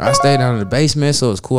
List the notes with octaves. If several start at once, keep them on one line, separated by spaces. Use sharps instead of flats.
C#5
C#6
F5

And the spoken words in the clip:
I stayed down in the basement, so it was cool.